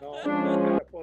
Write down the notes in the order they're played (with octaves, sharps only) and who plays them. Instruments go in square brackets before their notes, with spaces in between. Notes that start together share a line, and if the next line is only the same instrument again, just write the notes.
[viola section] F3 G#3 C#4 D4